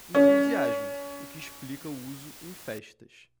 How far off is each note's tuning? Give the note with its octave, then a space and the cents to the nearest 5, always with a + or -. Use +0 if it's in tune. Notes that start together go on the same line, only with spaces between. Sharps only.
C#4 +30